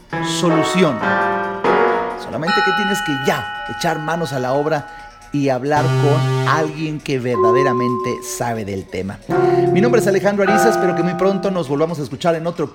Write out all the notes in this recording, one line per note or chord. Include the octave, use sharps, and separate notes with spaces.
E3
D#4 F#4 A4
A2 F3 G3
A#1 F#3 A#3 B3 G#4 A#4
G#5 E6 F#6 A#6 D#7 F#7
C3
F#4 C6
C#3 F3 F4 F#4
F3 E5 G5 D#6 F#6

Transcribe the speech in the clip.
solución. Solamente que tienes que ya echar manos a la obra y hablar con alguien que verdaderamente sabe del tema. Mi nombre es Alejandro Ariza, espero que muy pronto nos volvamos a escuchar en otro